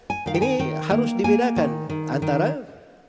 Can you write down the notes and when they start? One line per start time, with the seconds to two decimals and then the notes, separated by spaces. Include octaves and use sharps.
0.10 G#5
0.26 D#3 F5
0.34 G5
0.42 G#5
0.59 D#3 G5
0.91 A#3
1.24 A#3 G#5
1.56 D#3
1.89 D#3
2.22 D#3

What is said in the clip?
ini harus dibedakan antara